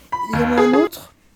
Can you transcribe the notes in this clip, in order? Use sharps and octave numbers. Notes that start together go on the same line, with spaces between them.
B5
D#2
G#4
G#4